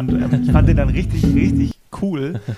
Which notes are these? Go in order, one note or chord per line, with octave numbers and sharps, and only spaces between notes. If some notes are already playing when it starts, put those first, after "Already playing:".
B3
G#1 D2
D#1 C#4